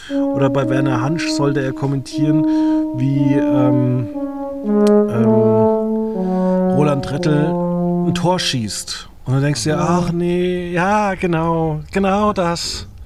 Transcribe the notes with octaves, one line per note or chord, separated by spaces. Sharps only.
C#4
D#4
D#4
D4
C#4
G#3
A3
F#3
F3
F3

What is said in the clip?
Oder bei Werner Hansch sollte er kommentieren, wie ähm, ähm, Roland Rettel ein Tor schießt. Und dann denkst du dir, ach nee, ja, genau, genau das.